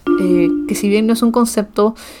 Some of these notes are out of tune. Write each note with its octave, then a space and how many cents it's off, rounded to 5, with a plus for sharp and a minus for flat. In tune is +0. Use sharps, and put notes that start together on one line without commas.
D4 +0 F4 +0